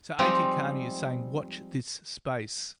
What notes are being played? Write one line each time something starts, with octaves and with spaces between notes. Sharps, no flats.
F3 G3 G#3 C4 D#4 G4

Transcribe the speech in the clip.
So A.T. Kearney is saying, watch this space.